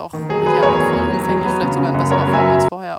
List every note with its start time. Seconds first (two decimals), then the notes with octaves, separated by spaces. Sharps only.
0.13 D#3
0.29 F#3 G#4
0.46 F#3 G#4 B4
0.63 E2 A#4 C#5
0.80 E2
0.96 E2
1.12 F#3
1.29 F#3
1.45 B3
1.62 C#3
1.79 C#3
1.95 F#2
2.11 B3 A#4 C#5
2.28 F#3
2.33 E5 G#5